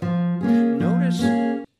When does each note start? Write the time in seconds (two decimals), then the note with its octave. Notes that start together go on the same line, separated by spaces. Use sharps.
0.02 F3
0.41 A#3 C#4 G#4
0.80 F3
1.19 A#3 C#4 G#4